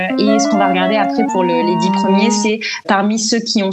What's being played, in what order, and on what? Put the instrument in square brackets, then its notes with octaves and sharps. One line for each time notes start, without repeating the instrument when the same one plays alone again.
[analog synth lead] C4
[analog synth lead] C#4 [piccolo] E5
[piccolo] F5
[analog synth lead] D4 [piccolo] E5
[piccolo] F5
[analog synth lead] C#4
[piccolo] E5
F5
F#5
[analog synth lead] A#3 [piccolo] A5
[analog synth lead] B3 [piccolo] A#5
[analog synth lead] B3
G#3
A3
G3
G3
G#3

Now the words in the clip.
et ce qu'on va regarder après pour les 10 premiers, c'est parmi ceux qui ont